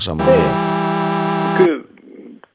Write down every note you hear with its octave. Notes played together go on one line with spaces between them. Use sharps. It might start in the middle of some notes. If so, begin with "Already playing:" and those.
E3 G3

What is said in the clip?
samaa Ei. mieltä? Ky-